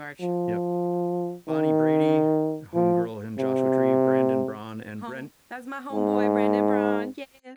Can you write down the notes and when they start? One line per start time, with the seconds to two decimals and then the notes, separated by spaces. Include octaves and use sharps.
0.21 F3
1.48 D#3
2.74 F3
3.39 C3
5.92 G#2